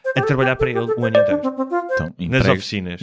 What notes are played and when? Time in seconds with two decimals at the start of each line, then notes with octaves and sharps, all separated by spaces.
0.05 C5
0.15 G4
0.23 A4
0.41 G4
0.59 A4
0.74 G4
0.87 A4
1.02 C5
1.15 C5 D5
1.29 D4
1.43 C4
1.57 C4
1.71 F4
1.89 C5